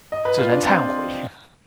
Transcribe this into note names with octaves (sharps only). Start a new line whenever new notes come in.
D#5
B4
F4
D4
C4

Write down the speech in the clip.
只能忏悔。